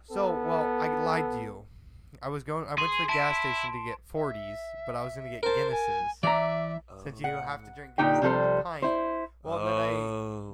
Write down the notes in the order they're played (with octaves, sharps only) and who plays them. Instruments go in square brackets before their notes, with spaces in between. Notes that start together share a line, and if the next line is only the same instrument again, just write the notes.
[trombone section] B3 A4
[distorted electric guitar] G#4 [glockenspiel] C6
[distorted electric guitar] E4 [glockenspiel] A5 D7 E7
[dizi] E5
[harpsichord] A#4 A5 [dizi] C5
[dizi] G#5
[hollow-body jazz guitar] E3 A#5 [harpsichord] D5 [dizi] E5
[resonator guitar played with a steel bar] F#5
A#2 D3 D#4 G4 G5
C3 F3 G3 A4 C5
E4 C5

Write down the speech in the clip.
So, well, I lied to you. I was going. I went to the gas station to get 40s, but I was going to get Guinnesses. Since you have to drink Guinness out of a pint. Well, Oh.